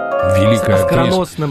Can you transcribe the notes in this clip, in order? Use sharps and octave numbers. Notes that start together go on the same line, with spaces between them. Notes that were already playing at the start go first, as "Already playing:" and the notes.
Already playing: C3 E3 A3 D#5 F5
C#5
D5
C#5
C5
B4